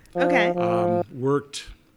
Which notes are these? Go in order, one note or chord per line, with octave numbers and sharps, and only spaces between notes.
F3
F3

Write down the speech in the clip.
Okay. um, worked,